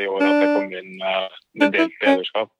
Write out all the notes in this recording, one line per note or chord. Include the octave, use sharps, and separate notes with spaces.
D4
D4
E4
C#4